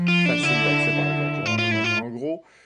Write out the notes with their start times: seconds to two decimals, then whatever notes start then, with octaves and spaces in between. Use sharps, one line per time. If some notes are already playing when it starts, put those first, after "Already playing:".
Already playing: F3
0.08 F4
0.26 D4
0.43 D3 E4
0.94 D3
1.46 A2 F4
1.58 F4
1.71 E4
1.84 F4